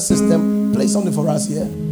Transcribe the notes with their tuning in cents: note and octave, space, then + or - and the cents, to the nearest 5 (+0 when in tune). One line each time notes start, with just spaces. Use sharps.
G#3 +0 C4 +45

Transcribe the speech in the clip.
system. Play something for us here.